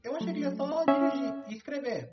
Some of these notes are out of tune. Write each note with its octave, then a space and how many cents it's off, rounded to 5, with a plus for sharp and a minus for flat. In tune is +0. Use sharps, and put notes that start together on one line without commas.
F#3 -5 A3 +0
C#4 +0 E5 +0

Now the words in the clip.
Eu acharia só dirigir e escrever.